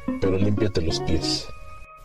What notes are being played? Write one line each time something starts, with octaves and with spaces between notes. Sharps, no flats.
C4
C#4
C4 D#4
C#4 F4
F#2 C#3 F#3 F4
F#4
C#4 F4
D#4 F#4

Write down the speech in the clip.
pero límpiate los pies.